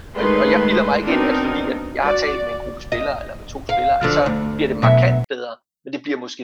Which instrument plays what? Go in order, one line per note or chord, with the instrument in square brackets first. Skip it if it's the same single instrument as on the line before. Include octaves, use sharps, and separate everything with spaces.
[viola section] D#3 G#3 A3 B4 C6
B3 C4 D4 D#4 F#4 A#4
F#4 D5
[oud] D#5
F5
D3 F3 F#3
D2
B2 F#3 E5